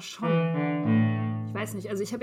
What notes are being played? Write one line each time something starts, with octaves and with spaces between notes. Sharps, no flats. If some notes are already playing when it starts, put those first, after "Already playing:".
E3
D3
A2